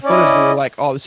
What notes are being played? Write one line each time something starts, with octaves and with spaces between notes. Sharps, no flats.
C#4 E4 D5 D#5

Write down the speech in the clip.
footage, we were like, "Oh, this